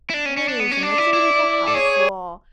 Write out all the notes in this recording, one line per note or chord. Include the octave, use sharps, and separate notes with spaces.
E4
D4
C#4
C#4
D4
B3
C#4
D4 D5
E4
E4
A4
G#4 C#5